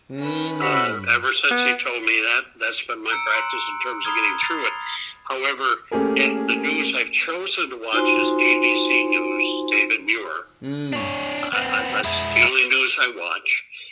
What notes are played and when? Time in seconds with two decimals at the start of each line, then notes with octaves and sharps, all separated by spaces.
0.18 C#4 B4
0.62 F#4 G4 C5 D#5 B5
1.51 B3
3.12 A#5 E6 C#7 D7
3.34 A#5 C6 F#6
4.04 A#5 B5 D#6 F6 G#6 G7
4.43 A6 C7 F7
5.91 A3 A#3 C#4 G4 G#4 A#4
7.93 D#4 F4 F#4 C5 G#5 C6
10.93 D4 C#5
11.53 B3 C4
12.04 G#3 E4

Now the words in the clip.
Mm. Uh, ever since he told me that, that's been my practice in terms of getting through it. However, eh, the news I've chosen to watch is ABC News, David Muir. Mm. Uh, that's the only news I watch,